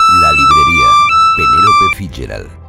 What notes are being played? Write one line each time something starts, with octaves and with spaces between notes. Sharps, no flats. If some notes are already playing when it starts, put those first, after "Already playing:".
Already playing: E6
D6
E6
E6
D6